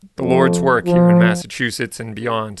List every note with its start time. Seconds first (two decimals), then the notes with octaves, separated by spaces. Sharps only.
0.20 F2
0.86 F3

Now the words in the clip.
the Lord's work here in Massachusetts and beyond.